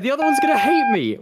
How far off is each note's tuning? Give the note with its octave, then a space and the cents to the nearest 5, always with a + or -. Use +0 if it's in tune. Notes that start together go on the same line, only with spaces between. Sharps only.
G5 +35